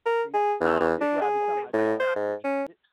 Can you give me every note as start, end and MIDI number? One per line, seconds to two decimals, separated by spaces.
0.06 0.23 70
0.34 0.55 68
0.60 0.80 40
0.80 0.94 40
1.01 1.17 62
1.22 1.60 68
1.73 1.94 45
2.00 2.13 72
2.16 2.34 44
2.44 2.64 61